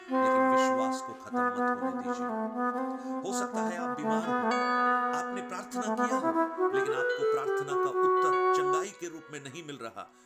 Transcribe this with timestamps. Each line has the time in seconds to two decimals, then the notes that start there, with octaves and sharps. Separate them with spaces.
0.09 C4
1.31 B3
1.56 B3
1.80 C4
1.92 B3
2.04 B3
2.18 B3
2.29 A3
2.54 B3
2.74 B3
2.78 C4
3.02 C4
3.28 B3
3.52 A3
3.76 B3
4.01 A3
4.26 B3
4.43 A3
4.51 B3
5.72 B3
5.85 A3
5.97 B3
6.09 C4
6.22 E4
6.34 E4
6.58 F#4
6.71 G4
6.86 A4
6.95 B4
7.19 A4
7.45 G4
7.69 F#4
7.93 F#4